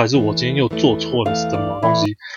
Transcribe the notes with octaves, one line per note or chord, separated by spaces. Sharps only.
E2 E3 A3
E2 E3 A3
E2 E3 A3 F5
D5
E3 A3 E4